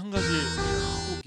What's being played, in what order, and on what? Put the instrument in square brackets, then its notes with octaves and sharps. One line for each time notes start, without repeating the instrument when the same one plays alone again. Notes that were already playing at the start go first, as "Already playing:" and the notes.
[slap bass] E2 [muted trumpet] F#4 [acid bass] A#4
[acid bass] G1 [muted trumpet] D4 [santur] G4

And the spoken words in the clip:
한 가지 꼭